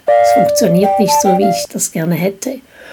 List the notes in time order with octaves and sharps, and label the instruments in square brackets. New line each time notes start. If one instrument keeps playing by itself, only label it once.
[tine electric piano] D5 [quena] F5
[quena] G5
A5
G5
F5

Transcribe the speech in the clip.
Es funktioniert nicht so, wie ich das gerne hätte.